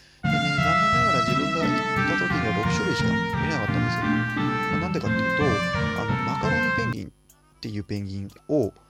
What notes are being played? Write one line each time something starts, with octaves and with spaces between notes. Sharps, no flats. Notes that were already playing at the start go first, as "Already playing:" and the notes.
D3 F3 A3 C4 F5
F2 D3 F3 E5
F2 C3 E3
D3 G3 C4
C3 G3 A#3 D4 A4
C3 G3 A#3 D4 G4
F2 C3 F3 F4
F2 D3 F3 A#3 A#4
A2 F3 A3 C4 A#4
F2 D3 A3 G4
A#2 F3 A#3 D4 F4
A#2 A3 D4 G4
C3 G3 A#3 D4 A4
F2 E3 G3
A2 F3 C4 C5
F2 C3 F3 D5
F2 D3 A3 A#4
C3 G3 C4 A4
F2 D3 G3 C5
A#2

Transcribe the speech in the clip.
でね、残念ながら自分が行った時には6種類しか見れなかったんですよ。まあ、なんでかっていうと、あの、マカロニペンギンっていうペンギンを、